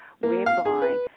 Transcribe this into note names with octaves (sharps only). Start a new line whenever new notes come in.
A#3
F5
G#4
B4